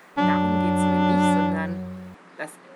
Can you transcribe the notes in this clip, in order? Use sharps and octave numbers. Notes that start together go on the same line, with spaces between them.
F#2 F#3 D4